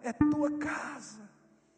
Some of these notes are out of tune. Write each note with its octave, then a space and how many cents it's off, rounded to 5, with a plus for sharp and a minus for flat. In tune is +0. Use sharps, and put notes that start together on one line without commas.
D4 +25